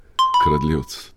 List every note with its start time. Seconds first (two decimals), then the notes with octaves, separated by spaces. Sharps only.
0.19 C6
0.34 B5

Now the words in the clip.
kradljivc,